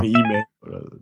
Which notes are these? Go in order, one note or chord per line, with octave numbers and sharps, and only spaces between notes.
E5
G#5
A5